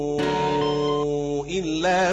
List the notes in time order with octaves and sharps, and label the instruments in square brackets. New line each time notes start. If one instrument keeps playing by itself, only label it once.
[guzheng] F#3 A#4 [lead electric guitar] D4 F#4
[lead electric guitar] C6